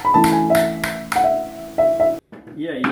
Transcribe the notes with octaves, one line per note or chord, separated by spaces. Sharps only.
B5
E3 A3 C#4 E4 A5
G#5
E5
F#5
E5
E5
E5